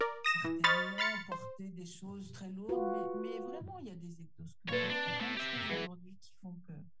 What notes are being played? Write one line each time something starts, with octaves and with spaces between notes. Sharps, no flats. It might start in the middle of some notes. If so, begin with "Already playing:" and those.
A#4 D5
D#6 A#6 E7
E3
C5 D#5 B5 C#6 F6 A6
B5 C6 F6 A6 C#7
C5
F4 F#4 B4
A#2 A4 B4 C#5
C4 D4
A2 A3
G4 E5
E3 G#3 B3